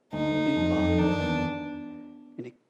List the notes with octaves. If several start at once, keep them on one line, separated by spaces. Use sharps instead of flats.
D2 D#4
D2
F2
F2
D#3 D4
E2